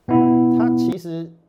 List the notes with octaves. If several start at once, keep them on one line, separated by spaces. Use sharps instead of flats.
B2 B3 E4